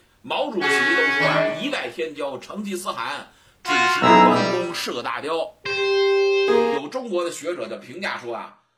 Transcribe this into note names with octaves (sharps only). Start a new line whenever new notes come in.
C#4 F#4 G#4
D#3 D4
F4 F#4
B1 E4 G#4 A#5 E6
G3
G4 C5
A#3 G#4